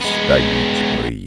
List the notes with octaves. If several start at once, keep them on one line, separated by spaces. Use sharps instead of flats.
G#3 B3